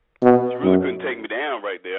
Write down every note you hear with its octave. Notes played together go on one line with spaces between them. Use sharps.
B2
F#2